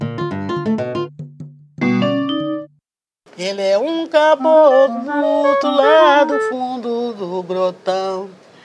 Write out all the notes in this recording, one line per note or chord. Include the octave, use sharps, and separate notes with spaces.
A#2
F4
G2
F4
A3
B2
F4
B2 G3
C#4 D5
D#4
C4
D#4
D5
A#3
D4
D#5
C#5
C4
A4
F4
D#4
A4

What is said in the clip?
Ele é um caboclo bruto lá do fundo do grotão.